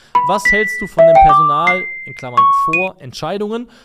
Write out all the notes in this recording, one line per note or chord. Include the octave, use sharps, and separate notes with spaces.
B5
B6
E5
G5
D6
C7
C#6
D#7